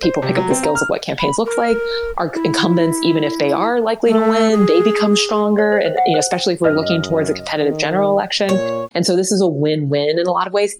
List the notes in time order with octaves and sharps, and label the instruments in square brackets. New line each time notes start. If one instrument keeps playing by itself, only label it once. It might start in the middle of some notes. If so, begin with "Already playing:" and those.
[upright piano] C5
C3
F#3
C4
A#5
F6
[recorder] B5
A#4
E4
[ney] A3
G#4
[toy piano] C#5
C5
C5
F#5
C5
G5
[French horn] F#2 [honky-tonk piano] D#5 F6
[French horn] D#3
[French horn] A#2 [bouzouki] C#5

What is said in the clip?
People pick up the skills of what campaigns look like. Our incumbents, even if they are likely to win, they become stronger. And, you know, especially if we're looking towards a competitive general election. And so this is a win-win in a lot of ways.